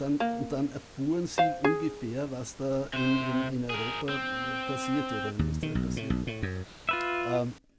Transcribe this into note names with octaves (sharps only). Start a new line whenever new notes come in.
A#3
C5 F5
G#4
C3 C5
G#4 A#4
C4
D#2
D#3
B1
A2
B1
A2
F#2
F4 B4 E5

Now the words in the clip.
dann, und dann erfuhren sie ungefähr, was da in, in, in Europa passierte oder in Österreich passierte. Ähm,